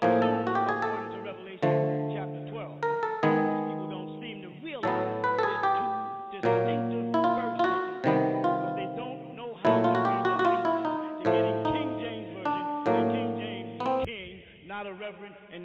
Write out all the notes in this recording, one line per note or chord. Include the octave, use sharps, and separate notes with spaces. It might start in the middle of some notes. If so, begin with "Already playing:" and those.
A2 F3 A#3 G#4
A4
F#4
G4
G#4
A4
D3 F3 A3
A#4
A4
D#3 G#3 B3 G#4
A2 F#3 B3 A4
B4
A4
G#4
G4
A#2 F#3 A#3
E4
F4
F4
F#4
C3 D#3 G3 B3
F4
A#2 F#3 A3 E4
F4
F#4
G4
F#4
F#4
F4
E4
D#4
A2 F3 A3
D#4
D4
A2 F#3 A#3
B3
C4